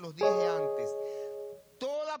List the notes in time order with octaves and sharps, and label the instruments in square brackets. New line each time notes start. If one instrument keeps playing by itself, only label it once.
[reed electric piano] G#4 C#5 D#5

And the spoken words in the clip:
los dije antes. Toda